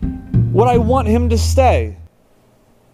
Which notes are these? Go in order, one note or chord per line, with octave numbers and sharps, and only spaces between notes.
C4
A#2
E2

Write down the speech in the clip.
Would I want him to stay?